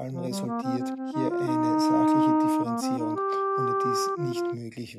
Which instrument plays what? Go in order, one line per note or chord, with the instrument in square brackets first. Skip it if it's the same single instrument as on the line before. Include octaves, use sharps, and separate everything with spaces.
[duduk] F3
G3
A#3
C4
C4
C4
D#4
F4
D#4
A#3
C4
D#4
G4
F4
F4